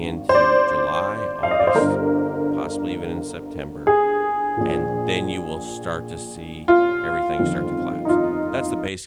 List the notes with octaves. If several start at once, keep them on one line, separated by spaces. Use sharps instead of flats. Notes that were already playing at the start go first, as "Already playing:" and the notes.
Already playing: G#1 G2 D#3
C5
D5
F5
D#5
D5
C5
G1 G2 D3 A#4
G#4
A#1 A#2
F4
G1 F2 D#3
D#4
F4